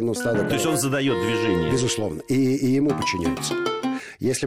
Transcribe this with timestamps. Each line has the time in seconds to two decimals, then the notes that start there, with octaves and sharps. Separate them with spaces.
0.16 B3 F#6
0.34 C3 F3 G#3 A3 D4 F#6
0.53 F4
0.68 F4 C5
1.07 F4 A#4
2.89 D#2
3.02 B5
3.25 C4
3.37 D2
3.51 F4
3.66 A4
3.83 C4